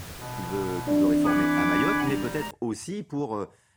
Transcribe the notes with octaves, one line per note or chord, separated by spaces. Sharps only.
B2
E3 C4 D4 D5
F#5 G#5 B5 D6
G3 A#5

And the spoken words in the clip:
qu'il veut qu'il veut réformer à Mayotte, mais peut-être aussi pour euh,